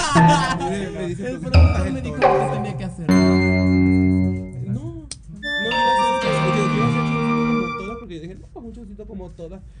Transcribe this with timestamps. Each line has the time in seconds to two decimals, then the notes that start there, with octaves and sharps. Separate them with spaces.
0.15 E3 A5
1.54 E2 D#6 D7
2.22 G4 C5 F#5
3.08 F#2 C7
5.42 D4 A6
5.72 C5 A#5
5.99 D6
6.23 D#3 A#3
6.85 A#4